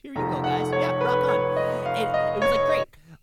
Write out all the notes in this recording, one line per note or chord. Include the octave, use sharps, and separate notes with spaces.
F1 F2 D#3 A#5
F#5
C#5
B4
C#5
D#5
F5
D#5
C#5
D#5